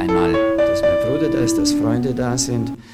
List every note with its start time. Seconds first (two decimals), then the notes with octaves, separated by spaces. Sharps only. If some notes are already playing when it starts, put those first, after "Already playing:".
Already playing: E4
0.09 A4
0.34 C#5
0.58 D5
0.83 D5
1.58 D4
1.96 B3
2.32 C#4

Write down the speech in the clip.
einmal, dass mein Bruder da ist, dass Freunde da sind,